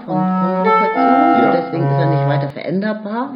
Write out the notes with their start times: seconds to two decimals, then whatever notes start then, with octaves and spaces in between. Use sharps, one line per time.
0.08 F#3
0.64 A4
0.94 E3 C4 F5
1.72 C#3